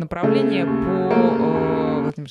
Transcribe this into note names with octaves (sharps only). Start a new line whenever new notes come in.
C#3 A3
D#2
A3 A#3
D#2